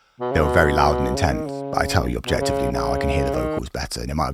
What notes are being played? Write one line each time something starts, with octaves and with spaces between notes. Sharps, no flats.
B2
C#3
B2
C#3
D#3
C#3
B2
C#3
C#3
D#3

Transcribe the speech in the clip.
they were very loud and intense. But I tell you objectively now, I can hear the vocals better, and it might